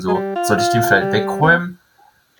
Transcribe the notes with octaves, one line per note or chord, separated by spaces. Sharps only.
G#3
G3
F4
F4
G3
C4
B3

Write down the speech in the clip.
so, sollte ich den vielleicht wegräumen?